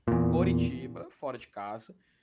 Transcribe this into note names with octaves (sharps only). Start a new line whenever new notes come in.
E2 A#2